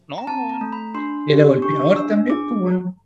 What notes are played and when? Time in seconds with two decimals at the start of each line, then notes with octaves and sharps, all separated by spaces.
0.18 A#5
0.27 C4 A5
0.49 A#5
0.61 A3
0.72 B5
0.94 D4 C6
1.29 G4
1.62 D4 C#6
1.96 D4 E6
2.30 G#4 D6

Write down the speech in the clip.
No, pues, weón. Era golpeador también, pues, weón.